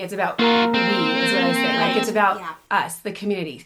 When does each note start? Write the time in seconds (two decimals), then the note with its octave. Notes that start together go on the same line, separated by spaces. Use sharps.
0.39 A#3 F4 F#4 A#4 A#5
0.74 C4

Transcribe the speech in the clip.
It's about we, is what I say. Like it's about Yeah. us, the community.